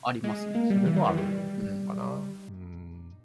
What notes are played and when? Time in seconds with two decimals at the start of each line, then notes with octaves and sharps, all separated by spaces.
0.24 G#3
0.55 A#3
0.70 G3
0.86 E3
0.96 D#3
1.07 E3
1.17 G3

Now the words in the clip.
ありますね。それもあるうんのかな。うん。